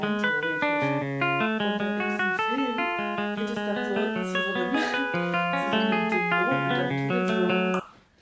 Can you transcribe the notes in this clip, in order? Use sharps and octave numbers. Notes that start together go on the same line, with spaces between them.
G#3
B4
B4
D4
C#3
C#3
F4
A3
G#3
G#3
F#4
F#4
A4
A4
F4
G#3
G#3
G#3
G#3
B3
A3
F#3
C#5
B3
G#4
B4
F3
F4
C#4
A3
G#4
G#4
F4
C#3
B3
C#3
F#3
A3
F#3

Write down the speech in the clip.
Rein theoretisch. Und dann in diesem Film wird es dann so zu so einem, zu so einem Dämon und dann tut er die so,